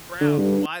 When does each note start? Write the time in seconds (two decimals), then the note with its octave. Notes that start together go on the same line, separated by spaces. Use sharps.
0.21 D3
0.39 G2